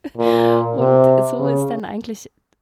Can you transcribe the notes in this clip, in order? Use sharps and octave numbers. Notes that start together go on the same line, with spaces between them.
A#2
C3
C#3